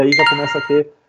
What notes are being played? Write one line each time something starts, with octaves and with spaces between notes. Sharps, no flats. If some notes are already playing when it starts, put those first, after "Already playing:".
C7
A#5
F6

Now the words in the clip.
aí já começa a ter